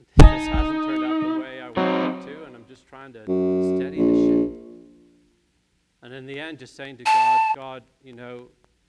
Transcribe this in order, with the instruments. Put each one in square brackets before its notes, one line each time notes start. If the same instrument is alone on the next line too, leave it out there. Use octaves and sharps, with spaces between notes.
[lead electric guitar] D#4 [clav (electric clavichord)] D#5 G#5 A5
[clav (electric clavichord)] F#3 [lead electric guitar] C4 D#4
[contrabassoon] F#2
A#1
[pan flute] A5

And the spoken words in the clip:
this hasn't turned out the way I wanted it to, and I'm just trying to steady the ship. And in the end, just saying to God, God, you know,